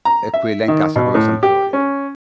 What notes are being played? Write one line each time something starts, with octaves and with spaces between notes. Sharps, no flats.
A#5
E5
D#3
B2
A2
G4
C#4